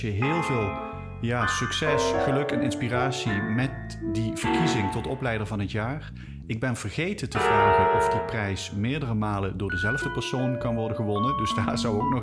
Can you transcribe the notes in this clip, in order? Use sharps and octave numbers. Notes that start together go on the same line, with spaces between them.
A3 C4 G#4
C6 D6 D#6 F#6 G6 A6
C4 A#4 C#5 D5 E5 C6
E4 C#5 D5 F#5 G5
G1 D4
F#4 A4 F5 F#5
A2 F4 A6 A#6
E4
A#3 E4 F#4 A5
F#3 G3 A3 G#4 A#4
F#6
F4
D5
C#6
A#3
B5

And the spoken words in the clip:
je heel veel ja, succes, geluk en inspiratie met die verkiezing tot opleider van het jaar. Ik ben vergeten te vragen of die prijs meerdere malen door dezelfde persoon kan worden gewonnen. Dus daar zou ook nog